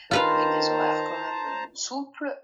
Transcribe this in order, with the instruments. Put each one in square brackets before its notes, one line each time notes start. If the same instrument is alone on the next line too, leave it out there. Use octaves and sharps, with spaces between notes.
[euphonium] D#3 [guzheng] F4 B4 F5 [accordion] C5 A5 A#5